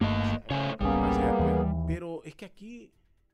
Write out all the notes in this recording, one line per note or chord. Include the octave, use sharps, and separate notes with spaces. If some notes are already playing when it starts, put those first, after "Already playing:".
G1 G2 A3 A#3 D#5
C#3 A3 C5 C#5
G#1 C#2 G3 A#3 B3 C#4 G#4
D#2 E3